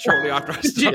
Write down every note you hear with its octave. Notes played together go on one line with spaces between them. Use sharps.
G#6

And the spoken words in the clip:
shortly after I started.